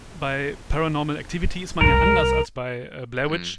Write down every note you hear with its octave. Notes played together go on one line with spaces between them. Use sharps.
C2 A#4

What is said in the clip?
bei Paranormal Activity ist man ja anders als bei äh, Blair Witch Mhm.